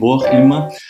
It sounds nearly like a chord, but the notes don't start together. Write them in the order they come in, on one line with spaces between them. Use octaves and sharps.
C5 D5 G5 F#4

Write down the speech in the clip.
wo auch immer,